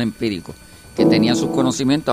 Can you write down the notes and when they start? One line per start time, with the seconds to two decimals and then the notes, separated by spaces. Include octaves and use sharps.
0.98 D#3 E3 F#3 A3 B3